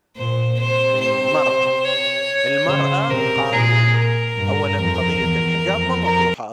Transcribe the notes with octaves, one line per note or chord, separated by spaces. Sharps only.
A#2 C5
C3 C5
C5
C#5
C#3 C5
C3 A#4
A#2 G#4
A#4
G2
F2
E2
F2
A#4